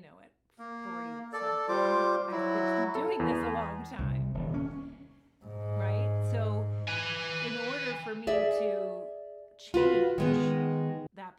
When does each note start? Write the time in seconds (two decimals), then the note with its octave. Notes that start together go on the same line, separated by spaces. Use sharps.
0.59 A#3
1.33 A4 D5
1.69 G3 F4 C5 D6
2.31 F#3 E4 F#4
2.95 A4
3.20 E2
3.98 C2
4.34 D#1
4.54 C#4
5.45 G#2
6.88 B4 G#5
8.27 G#4 D5 E5
9.74 F4 F#4 B4
10.18 D#3 G#3 B3